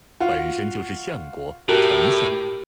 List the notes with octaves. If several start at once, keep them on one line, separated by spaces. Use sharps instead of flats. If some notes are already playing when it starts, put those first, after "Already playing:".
F4 F#4
A2 F#4 G4 A#4